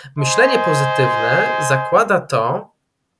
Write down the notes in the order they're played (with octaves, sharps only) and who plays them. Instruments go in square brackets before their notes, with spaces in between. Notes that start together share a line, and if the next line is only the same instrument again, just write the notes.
[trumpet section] C5 D#5 G#5 C6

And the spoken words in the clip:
Myślenie pozytywne zakłada to,